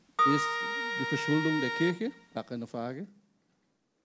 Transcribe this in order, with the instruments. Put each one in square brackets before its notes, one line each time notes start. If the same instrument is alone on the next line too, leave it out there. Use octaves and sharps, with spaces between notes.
[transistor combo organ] A#4 [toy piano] D#6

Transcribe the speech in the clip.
ist die Verschuldung der Kirche, gar keine Frage.